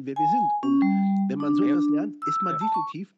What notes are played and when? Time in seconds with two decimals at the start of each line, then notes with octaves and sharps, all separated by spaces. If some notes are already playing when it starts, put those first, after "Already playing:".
0.16 G#5
0.63 C#4
0.82 G3
1.40 D4
2.22 E6
2.61 A5
2.74 C#6